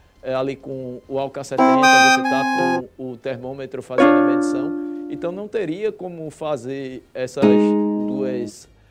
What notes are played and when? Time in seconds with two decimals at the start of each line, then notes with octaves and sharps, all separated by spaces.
1.58 C4 E4
1.83 G5 D#6
2.25 G#5
2.58 F3
3.98 D4 F4 C#5
7.42 G#3 D#4